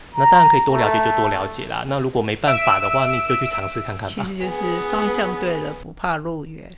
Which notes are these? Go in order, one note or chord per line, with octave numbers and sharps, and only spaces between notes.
A#5
A3
E5 E6 D7
B3 G#4